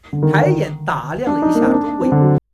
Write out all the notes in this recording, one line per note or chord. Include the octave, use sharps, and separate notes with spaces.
D3
D#3
D4
D#4
A#3
C4
D4
C4
D3
F#3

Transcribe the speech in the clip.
抬眼打量了一下周围。